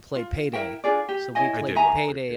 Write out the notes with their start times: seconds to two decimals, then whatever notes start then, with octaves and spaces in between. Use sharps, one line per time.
0.16 F4
0.53 E4 A#4 E5 G5
0.84 D4 F4 G#4 D5
1.09 G4
1.35 E4 C#5 D#5 G#5
1.75 D#4 E5 G#5 A#5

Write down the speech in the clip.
play Payday. So we played play Payday